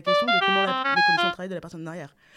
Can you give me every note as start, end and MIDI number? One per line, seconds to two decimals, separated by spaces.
0.07 0.21 74
0.28 0.37 77
0.41 0.65 67
0.67 0.80 60
0.84 0.92 61
0.96 1.15 80
1.17 1.29 65